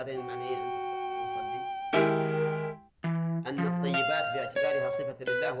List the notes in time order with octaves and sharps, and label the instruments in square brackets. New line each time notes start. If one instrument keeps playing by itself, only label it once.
[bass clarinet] F#4 [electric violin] G5
[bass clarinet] D#3 [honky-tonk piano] G#3 E4 G4 [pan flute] A#4
[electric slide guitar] E3
F3
F5
C#5
B4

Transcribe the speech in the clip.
هذين المعنيين عند يصلي أن الطيبات باعتبارها صفة لله